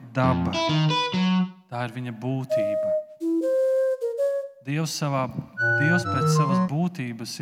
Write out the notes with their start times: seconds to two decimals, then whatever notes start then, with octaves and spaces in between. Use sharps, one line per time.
0.24 F2
0.54 E4
0.69 D#3
0.90 B4
1.14 F#3
2.50 D#5
3.21 E4
3.42 C5
4.01 A#4
4.18 C#5
5.57 A#2 F#6
6.04 G2 E6
6.21 D#3
6.34 C6
6.48 F#3